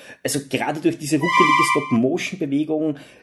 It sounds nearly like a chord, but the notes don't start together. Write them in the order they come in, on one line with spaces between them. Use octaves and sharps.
B5 C6 D6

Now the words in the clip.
also gerade durch diese ruckelige Stop-Motion-Bewegung